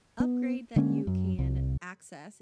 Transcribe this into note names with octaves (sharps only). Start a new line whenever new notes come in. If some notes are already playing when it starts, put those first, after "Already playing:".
B3
D3 G#3 A#3 C#4
F#2
C2